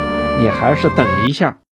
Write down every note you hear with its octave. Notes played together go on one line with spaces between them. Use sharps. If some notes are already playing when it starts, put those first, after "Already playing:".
Already playing: D2 D3 G3 A#3 D5
C#5
F1 F2 C3 C5
C5
C5
C#5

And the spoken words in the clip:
：“你还是等一下，